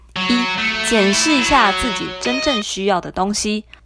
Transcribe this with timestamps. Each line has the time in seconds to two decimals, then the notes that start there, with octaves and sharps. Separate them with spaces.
0.16 F#3
0.58 A3
1.13 E4
1.39 F#3
2.26 D#5